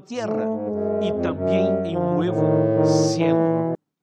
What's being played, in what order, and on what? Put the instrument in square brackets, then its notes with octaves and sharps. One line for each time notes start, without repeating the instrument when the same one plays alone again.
[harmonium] A2
[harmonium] G#2 [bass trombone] A3
[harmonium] G#2
[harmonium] F#2 [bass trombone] G#3
[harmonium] F2
G2
F#2
[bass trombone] G3
[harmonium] F#2 [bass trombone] F3
[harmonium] G#2
A2
[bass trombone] D#3
D#3
[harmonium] A2 [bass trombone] E3
[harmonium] A#2
A#2
B2